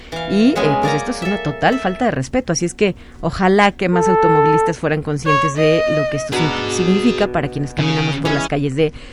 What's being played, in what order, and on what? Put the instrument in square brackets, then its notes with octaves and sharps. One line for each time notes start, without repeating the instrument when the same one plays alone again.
[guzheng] E3 F5
F#3 G#3 B3 C#4
A#3 D5 G#5 A#5
A4 E5
A4 E5
[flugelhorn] A4
[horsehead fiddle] C#5
D#5
[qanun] B2 D4 B5 [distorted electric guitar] G#4 A#5
[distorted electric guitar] C#3 G#4
[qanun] E3 G#3 [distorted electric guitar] C#4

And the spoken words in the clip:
y eh, pues esto es una total falta de respeto. Así es que ojalá que más automovilistas fueran conscientes de lo que esto significa para quienes caminamos por las calles de